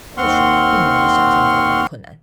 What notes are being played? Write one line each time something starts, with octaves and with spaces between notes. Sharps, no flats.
D#2 C4 F#5 C6 C#6 F6